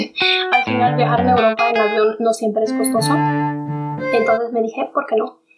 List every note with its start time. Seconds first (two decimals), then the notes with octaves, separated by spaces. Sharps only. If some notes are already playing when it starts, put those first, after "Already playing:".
0.22 F#4
0.53 G5
0.67 A2
0.87 D3
1.18 F#2
1.38 A3
1.59 G#4
1.76 G#4
2.65 C4
2.98 D3
3.67 D3
4.00 C5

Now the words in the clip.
Al final viajar en Europa en avión no siempre es costoso. Entonces me dije, ¿por qué no?